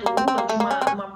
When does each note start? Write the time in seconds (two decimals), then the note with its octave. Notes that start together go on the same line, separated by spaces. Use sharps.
0.06 A#3
0.17 C4
0.28 C4
0.38 A#3
0.49 A3
0.60 A#3
0.71 C#4
0.81 C4
0.87 C#4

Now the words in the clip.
do Lula, de uma, uma